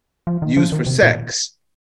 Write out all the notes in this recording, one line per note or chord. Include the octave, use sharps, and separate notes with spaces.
F3
D#3
F3
D#3
C3
A#2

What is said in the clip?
used for sex,